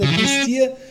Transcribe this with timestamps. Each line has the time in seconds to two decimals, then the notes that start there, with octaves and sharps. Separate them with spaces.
0.03 C#3
0.10 E3
0.17 A3
0.24 C#4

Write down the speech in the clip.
на кресте.